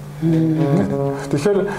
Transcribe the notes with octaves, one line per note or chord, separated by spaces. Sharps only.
B2
C#3
C#3